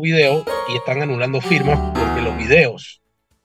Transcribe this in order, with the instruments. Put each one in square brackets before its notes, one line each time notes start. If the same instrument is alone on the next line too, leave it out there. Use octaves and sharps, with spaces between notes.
[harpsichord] E4 G#4
[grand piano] A#4 C5 C#5 [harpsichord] D#5 C6 C#6
[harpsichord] F#3 G3 G4
[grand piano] D2
[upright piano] E2 [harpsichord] F4 F#4